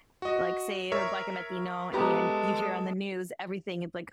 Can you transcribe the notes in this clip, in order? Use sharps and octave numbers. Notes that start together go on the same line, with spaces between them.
F#4 D#5
A#4 C#5 E5
G#3 B3 G4 A4 A#5